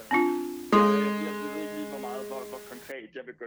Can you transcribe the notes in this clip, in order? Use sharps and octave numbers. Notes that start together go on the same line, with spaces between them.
C4 D4 F4
G#3 A4 C6